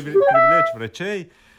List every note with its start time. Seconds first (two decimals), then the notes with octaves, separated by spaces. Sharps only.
0.14 G4
0.21 C#5
0.27 G5
0.34 E5